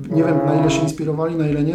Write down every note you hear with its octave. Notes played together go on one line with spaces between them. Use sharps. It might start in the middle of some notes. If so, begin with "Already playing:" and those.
C#3 E4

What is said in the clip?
Nie wiem na ile się inspirowali, na ile nie.